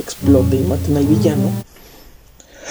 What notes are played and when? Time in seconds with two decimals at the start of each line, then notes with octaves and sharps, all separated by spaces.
0.19 F#1 F2 A#2 G3 C#4
0.52 F2
1.01 G2 A#2 D3 D#3 G#3 A3
1.32 A#2 G3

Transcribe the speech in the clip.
explote y maten al villano.